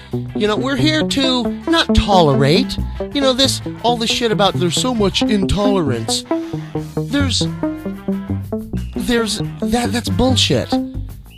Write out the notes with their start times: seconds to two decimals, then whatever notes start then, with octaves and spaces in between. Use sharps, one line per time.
0.13 B2
0.35 B2
0.57 C3
0.79 C3
1.01 F#3
1.24 E4
1.45 A3
1.67 E4
1.89 A3
2.12 A3
2.34 A3
2.55 G3
2.78 B1
3.00 G3
3.22 A3
3.44 A2
3.66 E3
3.88 E3
4.10 B3
4.33 E3
4.54 C3
4.77 E3
4.99 C2
5.21 C4
5.42 C3
5.65 C4
5.87 A2
6.08 B3
6.31 E4
6.53 D#3
6.75 D#3
6.97 D#3
7.20 F#2
7.41 E3
7.63 D#4
7.85 G3
8.08 G3
8.30 G2
8.52 A3
8.73 B1
8.96 B2
9.19 A3
9.40 D#3
9.62 A3
9.85 G2
10.07 G2
10.29 G2
10.51 G1
10.72 C4
10.95 G1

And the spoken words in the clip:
You know, we're here to not tolerate. You know, this all this shit about there's so much intolerance. There's there's that that's bullshit.